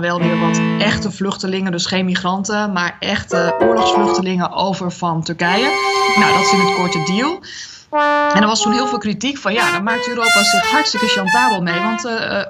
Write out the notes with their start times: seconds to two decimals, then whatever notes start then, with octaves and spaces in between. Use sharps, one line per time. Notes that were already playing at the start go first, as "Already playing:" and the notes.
0.18 E3 A3
3.31 G4 B4 E5 D#6
3.47 E5 A#5
3.60 F4 F#4 G#4 C#5 F5 G5
3.78 A4 F#5 B5 C#6
3.93 F4 A4 F5 G#5 A5 B5
4.06 F4 A4 G#5 D6
5.45 G4 C6 C#7
7.94 D4
8.60 G#4
9.57 F4
9.87 B4
10.22 F5
10.62 A4
10.94 B4
11.26 A5
11.68 F4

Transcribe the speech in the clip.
wel weer wat echte vluchtelingen, dus geen migranten, maar echte oorlogsvluchtelingen over van Turkije. Nou, dat is in het korte deal. En er was toen heel veel kritiek van ja, dan maakt Europa zich hartstikke chantabel mee. Want uh,